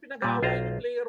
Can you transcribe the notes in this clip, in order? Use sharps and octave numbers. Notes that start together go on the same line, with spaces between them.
A#2 G3
B1 F4 C5 A#5